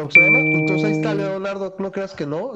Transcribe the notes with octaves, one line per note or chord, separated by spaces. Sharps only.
D#3 D7